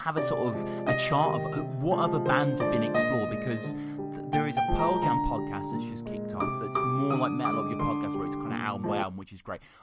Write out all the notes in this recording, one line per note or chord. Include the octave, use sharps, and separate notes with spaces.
C3 D5
F3 G#3
C3 D#5
D#3 G3
C3
F3 G#3
D3 C5
F3 G#3 D5
A#2 D#5
G#3
D3
G3
A#2 G5
G5
F3 G#3
A#5
D3 A#5
G3
A#2
G#3
C3 D6
G3 D6
D3 D#6
G#3 D6
D3 C6
G3
A#2
F3 G#3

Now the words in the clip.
have a sort of a chart of uh, what other bands have been explored because there is a Pearl Jam podcast that's just kicked off that's more like Metal Up Your Podcast, where it's kind of album by album, which is great.